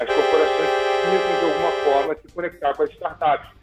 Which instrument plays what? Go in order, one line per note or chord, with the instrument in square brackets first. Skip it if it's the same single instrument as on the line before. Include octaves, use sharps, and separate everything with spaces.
[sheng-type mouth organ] G4 G#4 C5 D5 E5 G5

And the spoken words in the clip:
As corporações precisam, de alguma forma, se conectar com as startups.